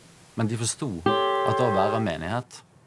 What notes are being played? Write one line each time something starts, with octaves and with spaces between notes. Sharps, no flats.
G4 A4 C#5 C6